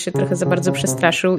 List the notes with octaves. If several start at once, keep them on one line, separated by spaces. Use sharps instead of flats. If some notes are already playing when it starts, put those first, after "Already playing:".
C#3
C#3
C#3
C3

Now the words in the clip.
się trochę za bardzo przestraszył